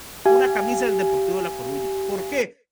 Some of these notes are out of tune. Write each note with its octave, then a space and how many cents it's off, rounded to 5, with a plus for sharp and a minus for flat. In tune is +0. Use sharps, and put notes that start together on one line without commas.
G4 -20 F5 -30 G#5 +5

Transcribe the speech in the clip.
una camisa del Deportivo de La Coruña. ¿Por qué?